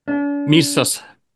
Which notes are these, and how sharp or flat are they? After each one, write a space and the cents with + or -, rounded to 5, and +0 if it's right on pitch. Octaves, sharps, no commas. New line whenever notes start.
D4 -45